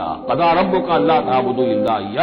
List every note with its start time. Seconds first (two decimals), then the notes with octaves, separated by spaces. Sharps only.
0.23 F#2 F#3 A3 C4 C5
0.56 C4 C5
0.89 B2 A3 B3 B4
1.22 G3 G4
1.55 D3 F#3 A3 C4 C5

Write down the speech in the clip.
कदा रब का अल्लाह ताबुदू इल्ला